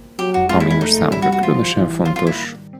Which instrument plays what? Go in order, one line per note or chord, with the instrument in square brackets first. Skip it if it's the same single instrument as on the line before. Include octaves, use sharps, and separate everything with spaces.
[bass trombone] F#3 [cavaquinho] G4
[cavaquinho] F#4
[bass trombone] G#3 [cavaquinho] F4
[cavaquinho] E4
E4
[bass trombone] A3 [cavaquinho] D#4
[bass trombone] G3 [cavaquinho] E4
[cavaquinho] F#4
F#4
[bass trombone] F3 [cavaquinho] F4
[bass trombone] E3
[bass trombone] F3 [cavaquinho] F4
[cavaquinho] F4
E4